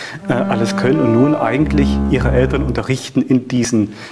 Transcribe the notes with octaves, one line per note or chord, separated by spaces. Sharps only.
G3
D4
C#2
C2